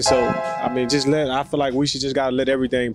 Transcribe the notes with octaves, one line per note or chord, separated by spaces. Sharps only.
C5 E5 F5 G#5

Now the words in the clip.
So, I mean, just let, I feel like we should just got to let everything